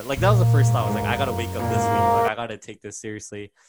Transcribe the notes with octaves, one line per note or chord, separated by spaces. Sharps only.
A#2 A#3
G#2
F#2
G#2
G#2
F#2
A#2 A#3
G#2
F#2
G#2
A#2